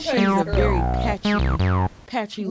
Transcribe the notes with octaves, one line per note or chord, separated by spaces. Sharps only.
G3
B1
G#3
C2
F#2